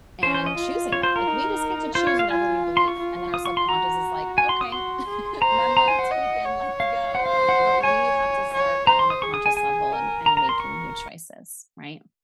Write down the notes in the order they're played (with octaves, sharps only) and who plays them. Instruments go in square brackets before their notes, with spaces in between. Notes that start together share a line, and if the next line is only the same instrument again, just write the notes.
[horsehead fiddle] C#4 [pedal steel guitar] C5
[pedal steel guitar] C5
D#5
[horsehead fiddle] F4
[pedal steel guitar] C#5
C5
A#4
[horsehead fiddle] D#4
[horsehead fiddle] F4 [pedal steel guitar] C5
[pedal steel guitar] C#5
F5
[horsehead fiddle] F4 [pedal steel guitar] G#5
[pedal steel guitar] C6
C#6
[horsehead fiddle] F4
[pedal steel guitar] D#6
C#6
C6
[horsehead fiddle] F#4 [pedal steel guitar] A#5
[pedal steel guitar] G#5
C6
D#6
[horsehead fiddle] F#4 [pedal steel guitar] C6
[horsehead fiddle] G#4
[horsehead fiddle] C5 [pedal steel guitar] A#5
[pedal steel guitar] A#5
G#5
F#5
[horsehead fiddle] D#5
C#5
[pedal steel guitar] F5
[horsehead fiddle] C5 [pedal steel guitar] F#5
[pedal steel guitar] F5
F#5
[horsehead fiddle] C#5 [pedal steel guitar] G#5
[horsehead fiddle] C#5
[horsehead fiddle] C5 [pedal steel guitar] A#5
[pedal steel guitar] C6
D#6
[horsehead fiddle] G#4 [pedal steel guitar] C#6
[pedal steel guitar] D#6
G#5
G#5
[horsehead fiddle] A#4
[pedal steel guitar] A#5
A#5
C6
C#6